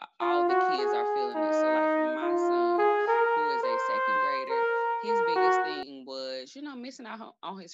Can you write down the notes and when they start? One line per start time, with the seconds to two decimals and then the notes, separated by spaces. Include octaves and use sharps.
0.21 F4
0.49 F#4
0.78 G#4
1.35 D#4
2.22 F4
2.78 G#4
3.08 A#4
3.64 C5
4.50 A#4
5.08 A#4
5.35 F#4